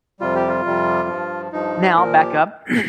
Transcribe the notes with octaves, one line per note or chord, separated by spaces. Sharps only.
F2 C3 G3 F4
G4
F4
F2 C3 G3
G2 F3
G2 F3 D#4
A#2 F3 A#4
G4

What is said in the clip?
Now, back up